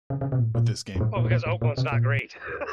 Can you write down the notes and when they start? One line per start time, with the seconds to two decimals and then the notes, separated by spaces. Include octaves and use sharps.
0.10 C#3
0.21 C#3
0.32 C3
0.38 A#2
0.44 A2
0.55 A#2
0.95 F#2
1.00 A2
1.16 A#2
1.25 A2
1.31 A#2
1.46 A2
1.62 A#2
1.77 C3
1.92 A#2